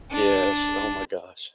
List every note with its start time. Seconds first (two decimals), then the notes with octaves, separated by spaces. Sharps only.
0.12 D4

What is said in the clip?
Yes. Oh my gosh.